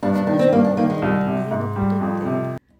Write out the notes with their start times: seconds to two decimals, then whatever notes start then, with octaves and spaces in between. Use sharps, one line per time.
0.03 G2 D4
0.15 D4
0.27 D#3 D4
0.39 C4
0.52 G2 A#3
0.65 D4
0.77 D#3 A#3
0.90 G#3
1.02 C2
1.27 C3
1.51 G#2
1.76 G3
2.01 F2
2.25 C3